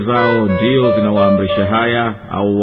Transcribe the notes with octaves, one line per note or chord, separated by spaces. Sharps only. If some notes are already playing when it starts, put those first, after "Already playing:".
B4
C#5
D5
D5
D5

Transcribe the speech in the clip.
zao ndio zinawaamrisha haya au